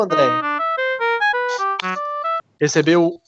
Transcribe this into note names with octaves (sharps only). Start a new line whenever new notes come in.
D#4
D4
E5
C5
A#4
G#5
B4
G4
F#3
D5
E5